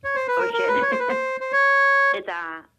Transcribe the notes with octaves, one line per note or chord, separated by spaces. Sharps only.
C#5
C5
B4
A#4
A#4
B4
C#5
C5
B4
C5
C5
C#5